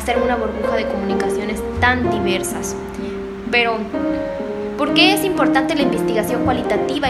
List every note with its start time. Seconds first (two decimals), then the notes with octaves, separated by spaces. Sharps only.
0.08 C#5
0.15 A#3 C5
0.55 C#5
0.63 A#3 C5
1.10 A#3 G4
1.58 A#3
2.04 C2 F4
2.51 G3
2.98 G3
3.46 G3
3.93 C#4 D#4
4.40 G#3
4.88 D#3 D#4
5.34 D#3 D#4
5.81 F3 F4
6.28 C4 D#4
6.65 G4
6.75 C4 F4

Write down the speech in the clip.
ser una burbuja de comunicaciones tan diversas. Pero, ¿por qué es importante la investigación cualitativa